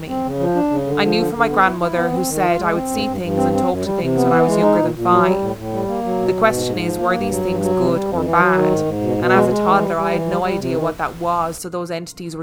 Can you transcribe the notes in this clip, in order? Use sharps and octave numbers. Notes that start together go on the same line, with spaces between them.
C4
C#3
F3
D4
C#3
D3
F3
D3
D3
B3
E4
E4
B3
C4
D#3
F4
G#3
C4
G2
G2
G2
C4
C4
F#2
G3
C3
B3
E3
G#3
D#4
A#2
A#2
F#3
G3
A2
A2
G3
A#3
F#3
B2
B2
G#2
G#2
F3
A#3
G2
F#3
G2
F#3
C3
G3
F2
E3
F#3
D#3
G#2
G#2
B2
B2
G#3
G#3
E3
G3
G3
E3
G3
G3
C3
D#3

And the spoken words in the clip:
me. I knew from my grandmother, who said I would see things and talk to things when I was younger than five. The question is, were these things good or bad? And as a toddler, I had no idea what that was, so those entities were